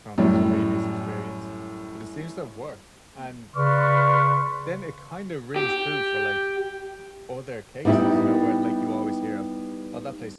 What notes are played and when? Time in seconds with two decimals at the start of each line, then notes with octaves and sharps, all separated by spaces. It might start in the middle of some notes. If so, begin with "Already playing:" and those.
0.18 F#2 A2 G3
3.56 C#3 B4 D5 C6 C#6 F6
5.56 G4
7.85 G3 B3 D#4 E4 G4